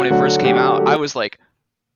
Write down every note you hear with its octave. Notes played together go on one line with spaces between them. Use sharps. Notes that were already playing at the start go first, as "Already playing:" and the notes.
Already playing: F#4
D3 F#3 A3
D3 F#3 A3 G4
F#3 A3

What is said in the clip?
when it first came out I was like